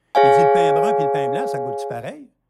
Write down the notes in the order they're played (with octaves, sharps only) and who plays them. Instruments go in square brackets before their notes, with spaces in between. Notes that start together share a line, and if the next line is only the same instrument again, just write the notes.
[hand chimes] G#4 C#5 F5 G#5